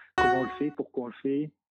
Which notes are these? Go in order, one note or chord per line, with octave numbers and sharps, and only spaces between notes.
F#4